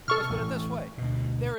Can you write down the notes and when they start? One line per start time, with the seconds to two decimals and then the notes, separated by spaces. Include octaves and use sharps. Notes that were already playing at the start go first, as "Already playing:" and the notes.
0.08 C3 A4 C#6 F6
0.30 A1
0.98 D2 B2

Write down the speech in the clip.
let's put it this way. There